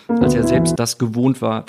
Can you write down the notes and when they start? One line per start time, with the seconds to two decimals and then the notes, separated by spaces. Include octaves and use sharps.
0.09 A#3
0.21 D2 B3
0.43 E4
0.54 E3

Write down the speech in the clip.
als er selbst das gewohnt war.